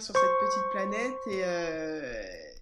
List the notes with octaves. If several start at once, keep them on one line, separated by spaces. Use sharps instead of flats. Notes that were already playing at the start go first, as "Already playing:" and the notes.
C5 C#6